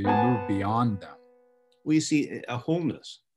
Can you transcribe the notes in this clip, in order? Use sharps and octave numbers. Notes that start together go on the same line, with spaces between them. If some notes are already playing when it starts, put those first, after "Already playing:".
B3 C5 F#5 G#5 A5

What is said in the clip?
You move beyond them. We see a wholeness.